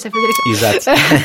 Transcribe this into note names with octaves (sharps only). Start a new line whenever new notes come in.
C#6